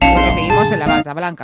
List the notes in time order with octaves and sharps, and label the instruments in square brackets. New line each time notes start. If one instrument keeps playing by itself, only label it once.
[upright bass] A#1 [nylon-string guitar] C#4 D#4 F4 [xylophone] F5 A5 F7 [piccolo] C#7
[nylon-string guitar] C4 D#4 G#4 [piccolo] C6
[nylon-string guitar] A#2 [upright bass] E3 D#4
[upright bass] A#2 D3 [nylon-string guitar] G#4 G#5 [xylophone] A5 [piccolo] A6
[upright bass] D2 B3 [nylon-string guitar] D#4 [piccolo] F5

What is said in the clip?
por Porque seguimos en la bata blanca.